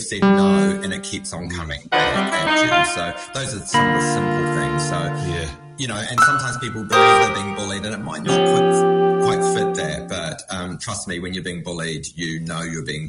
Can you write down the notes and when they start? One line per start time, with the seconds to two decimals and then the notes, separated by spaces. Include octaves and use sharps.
0.22 G3
1.93 D3 F3 D#4 B4 D#5 F#5
2.15 C3 G3
2.32 E4
2.46 D#4
2.72 F4
3.74 D3 A#3 F4 B5
6.18 E6 F#6
6.92 G4 A#4 C5 D#6
8.26 F3 B3 C#4 G4